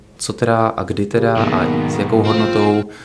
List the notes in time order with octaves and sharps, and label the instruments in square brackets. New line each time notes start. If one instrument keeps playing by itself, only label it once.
[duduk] C#3 [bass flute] G4
[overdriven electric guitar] B1 B2 [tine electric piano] G#2 G#3 [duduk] D#3 [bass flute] A#3
[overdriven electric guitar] C4 [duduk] F4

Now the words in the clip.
co teda a kdy teda a s jakou hodnotou